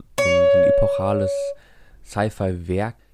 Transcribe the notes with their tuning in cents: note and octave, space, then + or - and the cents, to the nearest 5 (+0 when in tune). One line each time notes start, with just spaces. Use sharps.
C#5 +20